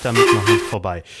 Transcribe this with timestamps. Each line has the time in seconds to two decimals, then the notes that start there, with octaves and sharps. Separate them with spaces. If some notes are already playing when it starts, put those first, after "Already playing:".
0.16 G4
0.27 F4
0.47 F4